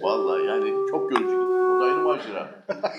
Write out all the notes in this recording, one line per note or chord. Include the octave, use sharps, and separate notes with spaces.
G4
F#4
F#4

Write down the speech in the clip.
valla yani çok görücü gittim. O da ayrı macera.